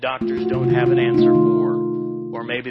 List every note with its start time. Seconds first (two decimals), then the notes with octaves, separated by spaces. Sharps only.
0.21 A3 F4
0.37 A3 F#4
0.53 C3 F#4
0.64 F4
0.70 D#3 F#4
0.86 D#3 F4
1.02 A3
1.14 D#4
1.18 A3 F4
1.35 D#3